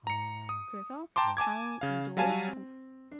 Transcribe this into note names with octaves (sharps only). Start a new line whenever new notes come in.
A#5 C#7
D#6
G5 A5 A#5 C6 D6
G#5 A5 D6 G#6
C#3 F5
F#3 G3 F5 G#5 A5 D#7